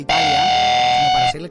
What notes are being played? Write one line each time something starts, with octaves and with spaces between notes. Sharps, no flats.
F5 F#5